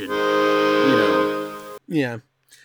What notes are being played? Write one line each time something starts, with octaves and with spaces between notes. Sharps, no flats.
D#3 G#3 C5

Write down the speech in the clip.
and you know, Yeah.